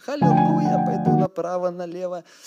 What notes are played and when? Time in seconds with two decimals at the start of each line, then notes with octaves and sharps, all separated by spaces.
0.21 D3 F3 A3 G#5
0.30 G5
0.37 G#5
0.49 G#5
0.65 F#5
0.78 G5
1.06 D#3 F#3 A#3 F#5